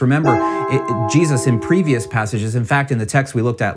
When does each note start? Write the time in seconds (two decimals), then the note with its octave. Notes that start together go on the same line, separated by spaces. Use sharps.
0.24 E4 G4 E5 G#5 C6